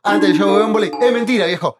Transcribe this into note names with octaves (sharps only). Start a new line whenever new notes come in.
D4 D#4 F#4 D5
F#4 A4 F5
G#5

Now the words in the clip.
antes del show de Wembley. Es mentira, viejo.